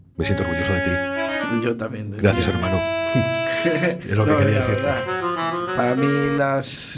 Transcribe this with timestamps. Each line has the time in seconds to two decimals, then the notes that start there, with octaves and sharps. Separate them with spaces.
0.18 C#4
1.17 E4
1.28 D#4
1.40 D4
2.32 F4
2.62 E4
4.14 C4
5.06 F#3
5.22 F3
5.36 E3
5.51 F3
5.67 F#3
5.97 A#3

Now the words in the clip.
me siento orgulloso de ti. Yo también. de Gracias, hermano. es lo que No, quería la decirte. verdad, Para mí las...